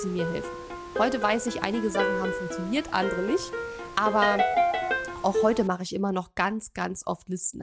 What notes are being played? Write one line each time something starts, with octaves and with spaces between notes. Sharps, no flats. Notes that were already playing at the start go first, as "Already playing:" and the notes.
Already playing: G#4
B4
F4
F4
G#4 C5
B4
E4
E4
D5
G4 B4 C#5
B4
E4
E4
A#4 C5
F4
A#4
F4
G#4 C5
D#5 F5
B4
E5 F#5
F4 F5 G5
E5 F#5
F4
C5
F4
A4